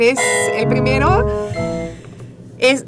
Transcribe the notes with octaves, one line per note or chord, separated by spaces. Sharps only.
G#3 B4 E5 F5
C#2 A2
G#3
A#1 E3 E5 C7